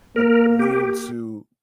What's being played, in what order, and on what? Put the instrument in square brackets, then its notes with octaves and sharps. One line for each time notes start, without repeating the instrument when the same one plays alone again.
[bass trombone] A#3 [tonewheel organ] A#4
[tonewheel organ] G4